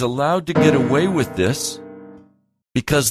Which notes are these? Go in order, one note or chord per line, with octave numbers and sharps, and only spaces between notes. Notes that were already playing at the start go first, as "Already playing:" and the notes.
G2 C3 D#3 A3 B3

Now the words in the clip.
allowed to get away with this because